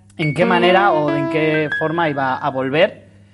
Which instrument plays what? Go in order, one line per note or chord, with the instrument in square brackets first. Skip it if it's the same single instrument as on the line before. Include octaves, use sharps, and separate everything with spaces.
[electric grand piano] C#7
A#3
F4
E4
G6
G#6